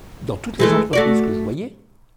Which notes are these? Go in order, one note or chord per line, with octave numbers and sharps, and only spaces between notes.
E3 G#3 A3
A3 F#4 D5